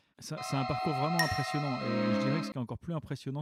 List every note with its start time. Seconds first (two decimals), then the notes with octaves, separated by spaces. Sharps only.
0.37 D#5 E5 F#5 C6
1.19 A#6
1.81 G#3 C#4 D#4 C5